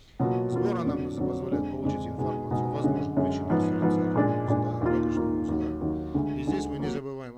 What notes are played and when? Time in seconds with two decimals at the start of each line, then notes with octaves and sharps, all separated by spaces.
0.19 B2 F#3 A#3 F4
0.52 B2 F#3 A#3 F4
0.85 F2 D3 F#3 D4
1.18 F2 D3 F#3 D4
1.52 F2 D3 G#3 D4
1.84 F2 D3 G#3 D4
2.18 B2 G#3 D#4 G#4
2.51 B2 G#3 D#4 G#4
2.83 F#2 D3 G#3
3.17 F#2 D3 G#3
3.50 G#2 F3 B3
3.82 G#2 F3 B3
4.15 A#2 G#3 D4
4.48 A#2 G#3 D4
4.81 D#2 D#3 A#3 F4
5.15 D#2 D#3 A#3 F4
5.48 D#2 D#3 F#3
5.81 D#2 D#3 F#3
6.14 D2 D3 G#3
6.47 D2 D3 G#3
6.80 F#3 A#3